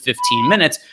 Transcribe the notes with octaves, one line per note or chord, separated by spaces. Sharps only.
B5